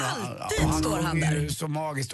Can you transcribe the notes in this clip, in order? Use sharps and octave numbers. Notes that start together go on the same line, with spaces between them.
D#2 D#3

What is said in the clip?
Alltid och han står han där. så magiskt.